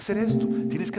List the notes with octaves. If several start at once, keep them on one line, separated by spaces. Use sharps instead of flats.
A3
A#3
C3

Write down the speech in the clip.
hacer esto, tienes que